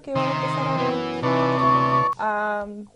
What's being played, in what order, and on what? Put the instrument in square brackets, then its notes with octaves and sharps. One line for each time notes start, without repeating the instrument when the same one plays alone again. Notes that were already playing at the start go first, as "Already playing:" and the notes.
[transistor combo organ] C3 C5 D#5 [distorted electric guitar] D#3
[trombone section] F#2 B3 [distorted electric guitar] E3
[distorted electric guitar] C3 [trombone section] E3 D#4 B4 [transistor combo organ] C#5 D5 A5
[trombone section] D2 B2 E3 [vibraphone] C#6